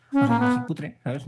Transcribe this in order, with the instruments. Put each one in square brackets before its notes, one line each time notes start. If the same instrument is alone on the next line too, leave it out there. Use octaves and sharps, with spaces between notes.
[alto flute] C#4
A#3
B3